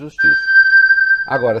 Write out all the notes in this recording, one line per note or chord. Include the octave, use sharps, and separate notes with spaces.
G6